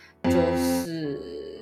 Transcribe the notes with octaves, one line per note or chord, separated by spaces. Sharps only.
F2